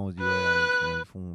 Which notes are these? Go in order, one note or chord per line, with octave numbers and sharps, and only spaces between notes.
B4 F#6